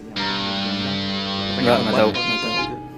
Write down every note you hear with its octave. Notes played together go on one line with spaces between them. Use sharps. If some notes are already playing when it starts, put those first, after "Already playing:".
G2
F4